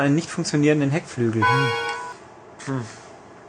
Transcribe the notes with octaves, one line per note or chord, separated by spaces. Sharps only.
A#4 B4 G#5 C#6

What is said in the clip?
einen nicht funktionierenden Heckflügel? Hm.